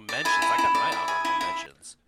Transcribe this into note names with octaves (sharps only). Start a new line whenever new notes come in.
D5
E4 G#5
E4
E4
D5
E4
G#4
E4
E4